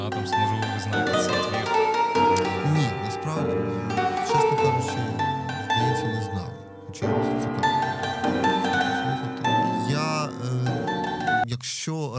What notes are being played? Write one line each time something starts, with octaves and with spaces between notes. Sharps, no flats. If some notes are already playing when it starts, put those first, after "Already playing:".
Already playing: G2 F#3 C4 F#4
G5
A5
G5
F#1 F#2 D#3 F#3 F#5
D5
D#5
C5
D5
G4
A#4
A4
A#4
G1 F#2 D#3 A#4
G4
G4
F#2 D3 G3 A#3
G4
F#4
G4
A#4
A4
G1 G2 D3 A3 C4 A4
G5
A5
G5
A5
G2 D#3 A3 G5
C2 A#2 A3 D4 G4
A5
G5
G5
F#2 D#3 G3 C4 G5
A5
G5
F#5
G5
A#1 A#2 F#3 C4 D#4 A5
D#2 D3 F#3 A#3 G5
A5
A5
G5
G5
F#5